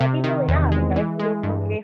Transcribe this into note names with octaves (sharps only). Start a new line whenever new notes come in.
C3
D#3
E2
G#3
E3
G#3
G2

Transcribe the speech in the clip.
a pito de nada, porque a veces yo encuentro que hay